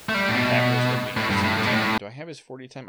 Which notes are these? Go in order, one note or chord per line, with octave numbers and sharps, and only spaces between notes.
A3
G3
A2
B2
A2
G2
A2
A2
B2
A2